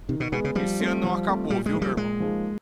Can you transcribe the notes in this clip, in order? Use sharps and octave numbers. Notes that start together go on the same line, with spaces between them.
C3 D#3
B2
B2 G#3 B3
C#3
F3 G3
A3 C4 F4
F3
A3 C4 F4
A#2 G3
G#3
F3 A#3 D#4 G#4
G3
A#2 G#3
F3 A#3 D#4 G#4